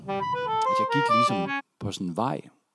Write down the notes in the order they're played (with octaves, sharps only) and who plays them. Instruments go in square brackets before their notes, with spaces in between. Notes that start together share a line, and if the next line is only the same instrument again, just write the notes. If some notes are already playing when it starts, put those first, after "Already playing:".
[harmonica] G3
B5
B4
A4
C5
A#4
D5
G3
C#4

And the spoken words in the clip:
at jeg gik ligesom på sådan en vej,